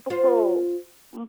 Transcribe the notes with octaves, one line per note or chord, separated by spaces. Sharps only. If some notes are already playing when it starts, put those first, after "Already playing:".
F4 C5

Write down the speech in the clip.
poco, un